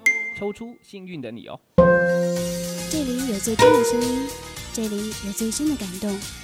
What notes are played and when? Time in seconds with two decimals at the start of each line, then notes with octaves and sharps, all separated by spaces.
0.06 C7
1.78 F3 C5
3.59 A#4 B4